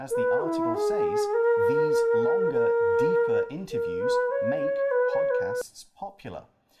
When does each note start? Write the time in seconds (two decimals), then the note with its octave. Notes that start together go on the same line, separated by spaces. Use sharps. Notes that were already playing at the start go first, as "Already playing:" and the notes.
0.10 A#4
0.14 B4
0.43 E4
0.74 G#4
1.33 A#4
2.53 A#4
3.71 A#4
4.00 B4
4.31 C#5
4.91 B4
5.11 C#5
5.30 B4